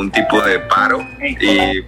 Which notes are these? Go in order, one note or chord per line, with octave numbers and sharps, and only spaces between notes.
E5 F5 G5
D5 A6
C4
D#7
B3 C#5
F#5 G5